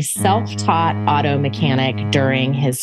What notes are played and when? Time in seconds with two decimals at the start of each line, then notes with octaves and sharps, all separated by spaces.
0.17 G#2
0.53 G#2
1.57 A#2
1.92 G#2
2.27 A#2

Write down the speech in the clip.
self taught auto mechanic during his